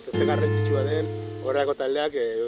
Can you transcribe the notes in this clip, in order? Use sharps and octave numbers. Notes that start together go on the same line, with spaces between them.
G#2 F4 A4